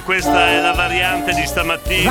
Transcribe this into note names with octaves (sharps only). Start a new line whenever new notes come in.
D4 F4 A4 F#5
D4 G#4 F5
D5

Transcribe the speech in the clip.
questa è la variante di stamattina.